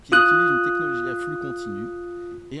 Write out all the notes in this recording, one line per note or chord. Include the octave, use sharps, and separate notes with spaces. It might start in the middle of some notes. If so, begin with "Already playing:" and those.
F4 D#6 F#6